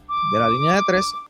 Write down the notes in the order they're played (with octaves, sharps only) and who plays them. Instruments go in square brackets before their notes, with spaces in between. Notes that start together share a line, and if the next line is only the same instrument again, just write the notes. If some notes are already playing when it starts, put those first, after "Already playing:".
[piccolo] D6